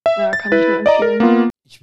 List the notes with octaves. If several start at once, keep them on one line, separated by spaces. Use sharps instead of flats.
E5
A6
E4 B4
D5 D#5 A#5
A#4
A#3 B3 F4